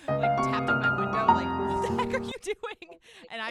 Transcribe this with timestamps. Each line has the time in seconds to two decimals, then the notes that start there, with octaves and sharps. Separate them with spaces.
0.08 C#2 D#5
0.23 F5
0.38 C3 C#6
0.53 D#6
0.68 C2 F6
0.84 F6
0.98 G3 D#6
1.13 C#6
1.28 F2 A#5
1.59 G3
1.89 A#2